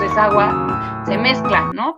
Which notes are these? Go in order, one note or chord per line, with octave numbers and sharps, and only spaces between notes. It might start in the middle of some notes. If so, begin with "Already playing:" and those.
Already playing: D#2 C#6
C#6
C#3 F#3 D#6
E6
A2 E6
E3 A3
E2 D#6
C#6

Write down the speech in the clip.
es agua, se mezclan, ¿no?